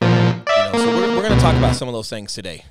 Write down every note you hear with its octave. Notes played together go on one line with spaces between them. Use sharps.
A#2 F3
D5 E5
A#3
C#2 B2